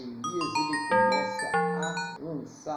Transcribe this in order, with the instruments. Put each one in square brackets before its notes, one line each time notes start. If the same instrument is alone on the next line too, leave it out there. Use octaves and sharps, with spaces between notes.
[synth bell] D#6
C6
A#5
A#6
G3
A5
A6
F3
F#6
A#5